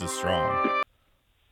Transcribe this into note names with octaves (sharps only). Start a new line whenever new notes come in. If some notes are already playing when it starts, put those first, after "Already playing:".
Already playing: C4 D#4 G4
C5 C6
D5 D6